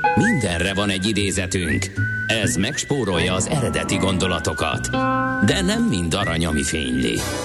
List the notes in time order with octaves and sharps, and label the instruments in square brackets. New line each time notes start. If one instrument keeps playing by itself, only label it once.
[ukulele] B4 G#5
[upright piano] A1 D2 A#2 [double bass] G3 A#3
[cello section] A#2 E3 C#4 [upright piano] D4
[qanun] C4